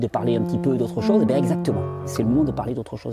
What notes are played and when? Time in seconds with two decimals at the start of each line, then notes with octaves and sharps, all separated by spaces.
0.14 F3
0.99 A3
1.30 F3
1.68 F#2 C#3
2.19 C2